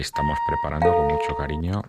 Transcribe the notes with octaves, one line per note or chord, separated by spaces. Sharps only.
A#5
A4 F5 A#5